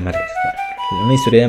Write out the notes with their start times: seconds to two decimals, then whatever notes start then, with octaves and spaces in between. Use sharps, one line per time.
0.13 E5
0.35 F#5
0.57 G5
0.78 B5